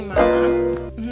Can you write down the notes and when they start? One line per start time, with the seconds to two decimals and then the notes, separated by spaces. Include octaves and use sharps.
0.16 A#3 F4 B4 D#5